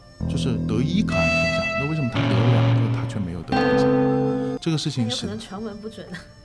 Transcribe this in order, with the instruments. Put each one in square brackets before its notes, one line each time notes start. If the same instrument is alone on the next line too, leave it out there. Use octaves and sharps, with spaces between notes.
[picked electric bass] E1
[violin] E5
[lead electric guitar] A#2 C#4
[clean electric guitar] C#2 [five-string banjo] B3 G4 [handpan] C4 [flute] A4